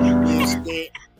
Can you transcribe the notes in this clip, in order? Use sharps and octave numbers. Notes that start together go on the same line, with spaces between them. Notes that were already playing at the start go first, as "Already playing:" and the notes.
Already playing: E2 B2 G3 B3 D4